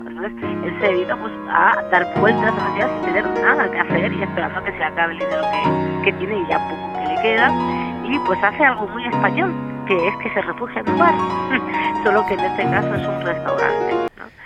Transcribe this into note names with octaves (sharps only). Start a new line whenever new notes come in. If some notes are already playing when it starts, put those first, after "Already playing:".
Already playing: A#2
G#2 F3 G#3
B4
C#5
D#5
F5
G#2 D#3 F#3 A#3 F#5
G#5
A#5
C#6
B5
D#5
F#4
F#4
A#4
F#2 D#3 G#3 C#4
C#5
D#5
G#5
B5
F#2 D#3 F#3 C#4 A#5
G#5
F#5
F#5
F5
C#5
F2 F3 B3 G#5
A#5
B5
B5
B5
A#5
C#3 G#3 B3 A#5
C#6
B5
G#2 F#3 C#4 A#5
G#5
A#5
C#6
B5
A#5
A#5
A#5
F#5
A#5
G#5
C#3 F3 A#3 F#5
D#5
D#5
D#5
C#5
A#4
G#4
F#4
F4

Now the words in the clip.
Entonces, él se dedica pues a dar vueltas a la ciudad sin tener nada que hacer y esperando a que se le acabe el dinero que, que tiene y ya poco que le queda y pues hace algo muy español, que es que se refugia en un bar. solo que en este caso es un restaurante. ¿no?